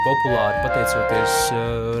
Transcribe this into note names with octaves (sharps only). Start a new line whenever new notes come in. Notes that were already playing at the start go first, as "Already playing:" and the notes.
Already playing: A#5
D5 G#5
C5 F5
A#4 G5